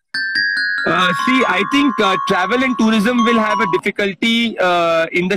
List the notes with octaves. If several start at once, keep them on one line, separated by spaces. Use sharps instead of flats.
G6 A6
G#6 A#6
F#6 G#6
F6
C#6
C6
D6
C6
C#6
C#6
C6
B5